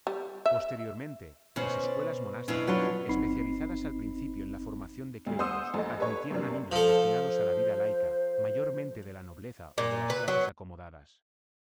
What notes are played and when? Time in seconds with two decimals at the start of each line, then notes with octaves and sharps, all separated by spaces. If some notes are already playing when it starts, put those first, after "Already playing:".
0.07 G3
0.46 E5
1.56 B2 C#4 C5 F#5
1.83 D5
2.48 F#2 B2 D4 E4 B4 F5
2.67 F#3 D4 F4 B4 C#5 C6
3.09 G1 C4 D#4 B5 C7
5.27 D2 G2
5.39 C5 F#5 C6 D#6 E6
5.74 A#1 A3 D#5
5.98 A4 B4 C#5
6.31 F#2 C3 A#3 D4
6.72 F3 A4 C5
9.78 A#2
10.10 B4
10.28 F#3